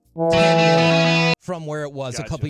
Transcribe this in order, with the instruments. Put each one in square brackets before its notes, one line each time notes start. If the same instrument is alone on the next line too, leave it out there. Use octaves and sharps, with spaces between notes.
[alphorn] E3
[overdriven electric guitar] F#3
A3
A3
B3
C#4
B3